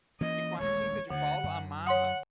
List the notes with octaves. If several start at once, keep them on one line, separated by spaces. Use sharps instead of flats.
E3 A#3 C#4 D#5
D#1 A1 G#3 C#5
D2 D3 F#5
F#2
C#5 F#5 C6 D#6